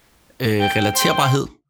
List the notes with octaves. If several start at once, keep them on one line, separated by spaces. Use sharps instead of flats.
G5
C5 G5